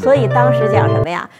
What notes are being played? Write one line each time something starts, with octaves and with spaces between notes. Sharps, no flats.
A#4
C3
D5
A#3
G4
A2
C6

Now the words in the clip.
所以当时讲什么呀？